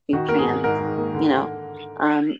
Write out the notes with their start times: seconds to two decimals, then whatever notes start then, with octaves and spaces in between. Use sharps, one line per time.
0.13 D#3 F#4
0.29 A#3 A#4
0.39 G#4
0.47 G#2
0.64 G#2 A#4
0.81 D#3
0.98 A#3
1.15 D3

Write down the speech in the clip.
if you're trans you know. Um